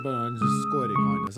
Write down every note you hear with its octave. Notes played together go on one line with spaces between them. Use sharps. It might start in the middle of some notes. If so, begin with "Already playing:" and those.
Already playing: E6
C#3 G#3 D#6
C#3 G#3 C#6